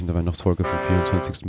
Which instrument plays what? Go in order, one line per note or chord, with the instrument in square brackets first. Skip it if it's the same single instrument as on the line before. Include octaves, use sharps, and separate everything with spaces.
[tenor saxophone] C3 [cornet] G3